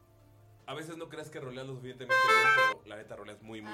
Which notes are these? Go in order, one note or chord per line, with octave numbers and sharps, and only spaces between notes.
C5
A4
G5
C5